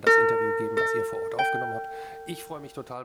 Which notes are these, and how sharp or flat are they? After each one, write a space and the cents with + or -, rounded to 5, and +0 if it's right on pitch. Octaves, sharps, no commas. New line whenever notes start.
A#4 -40
A4 +45
G5 -10